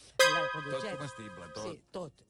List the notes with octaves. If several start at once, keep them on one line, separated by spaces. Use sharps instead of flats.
C5 B5 D#6 G6 G#6